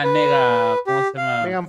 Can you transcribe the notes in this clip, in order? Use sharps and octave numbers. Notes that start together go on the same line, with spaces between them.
B4
G4
F5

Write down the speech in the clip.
Ah, Nega, ¿cómo se llama? Megan